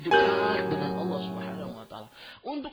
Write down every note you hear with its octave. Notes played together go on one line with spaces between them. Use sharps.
F#2 A2 F#3 G4 A#4 G#5 G6 F#7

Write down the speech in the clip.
dekat dengan Allah Subhanahu wa taala, untuk